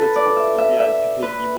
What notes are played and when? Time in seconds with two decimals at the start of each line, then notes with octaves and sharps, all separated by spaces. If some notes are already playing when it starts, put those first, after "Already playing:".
Already playing: D4 F4 A4 B4
0.16 D5
0.37 E5
0.58 E5
0.80 E5
1.22 B4